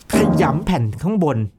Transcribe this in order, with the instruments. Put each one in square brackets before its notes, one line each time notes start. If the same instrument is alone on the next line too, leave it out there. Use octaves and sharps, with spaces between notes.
[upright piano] F1 D#2 D#3 A#3 C#4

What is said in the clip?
ขยำแผ่นข้างบน